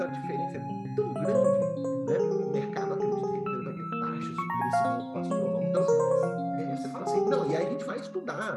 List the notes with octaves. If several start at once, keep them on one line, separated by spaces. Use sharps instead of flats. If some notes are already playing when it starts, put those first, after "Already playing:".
Already playing: C4 G#5
C#3
F3
C#4
A#2
G3
C3
C3
G3 E5
C#5
A#2 C5
A#2 C#5
E3 C5
C#4
C5
C3
G3 A#4
E3 G#4
G4
E3 G#4
G#3 G#4
F3
G4
F3
G3 G#4
C#3 G4
G#4
C#3
G3 E6
E3
E3
A#3 E6
E3
E3
F3 C#6
A#2 A#5
G#5
A#2 F5
C4 F5
C4
F3
G#3 C#5
F3
F3
E3 C#5
C3 A#4
C5
C3 C#5
F3 F5
C#4
C#3
C4
C4
F3
G#4
G3 G4
E3 G#4
G4
E3 G#4
G#3 C#5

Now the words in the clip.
a diferença é tão grande, né? O mercado acredita que a empresa vai ter taxas de crescimento astronômicas. Então, é, você fala assim, não, e aí a gente vai estudar.